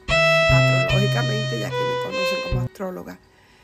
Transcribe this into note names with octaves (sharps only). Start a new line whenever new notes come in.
D#3 E5
C3
C3 D#5
B4
C5
B2